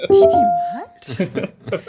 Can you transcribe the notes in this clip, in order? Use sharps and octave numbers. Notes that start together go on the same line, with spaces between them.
G4
E5
F5